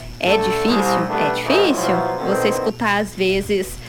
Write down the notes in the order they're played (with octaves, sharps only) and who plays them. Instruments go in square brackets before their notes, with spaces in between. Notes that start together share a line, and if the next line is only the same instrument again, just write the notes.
[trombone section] D3 A3 A4
C2
G3 A3 B3 D4 A4 B4
G#1 D2
F3 F#3 B3 E4 F4
A2 D3 D#3 B3 C4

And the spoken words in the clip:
É difícil? É difícil. Você escutar, às vezes,